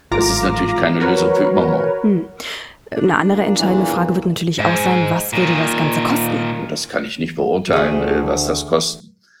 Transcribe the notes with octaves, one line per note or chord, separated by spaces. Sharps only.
G#1 A2 F4 A#5 D6 A#6
F#4 A#4 B4 C#5
D4
A#2
E2 E3
G#2
A#2 D#3
D2 A3 G#4